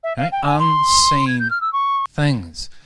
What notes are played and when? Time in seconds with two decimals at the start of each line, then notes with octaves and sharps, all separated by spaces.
0.03 E5
0.17 F5
0.31 G5
0.46 G#5
0.59 C6
1.27 G#6
1.39 G6
1.50 F6
1.61 E6
1.72 C#6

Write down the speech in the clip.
Okay? Unseen things.